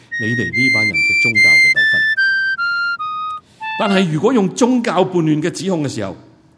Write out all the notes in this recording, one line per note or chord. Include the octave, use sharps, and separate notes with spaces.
A#6
C7
D7
C7
A6
G6
F6
D#6
A5
F5